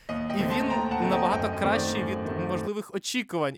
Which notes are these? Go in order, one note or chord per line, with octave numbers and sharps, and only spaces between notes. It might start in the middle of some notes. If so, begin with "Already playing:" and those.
D#2 D#5
D#5 G5
D3 A3 C4
A5 C6
D#2 G5 A#5
F#5 A5
D3 A3 C4
D#5 G5
F#2 D#5 G5
D#5
D#3 A3 C4
D5
F#2
D#3 A3 C4